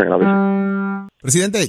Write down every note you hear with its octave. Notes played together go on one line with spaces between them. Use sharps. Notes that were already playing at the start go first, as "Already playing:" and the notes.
G3